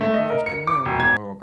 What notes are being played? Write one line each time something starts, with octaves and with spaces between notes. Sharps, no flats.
A3
D#5
A#4
C#7
D6
E1
G#6